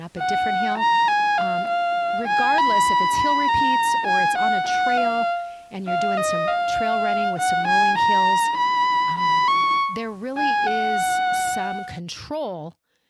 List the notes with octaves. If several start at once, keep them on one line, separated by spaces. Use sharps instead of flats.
F#5
A#5
G#5
F5
F5
G#5
B5
B5
A#5
G#5
F#5
F#5
F5
F5
D#5
F5
F#5
G#5
A#5
B5
B5
C#6
G#5
F#5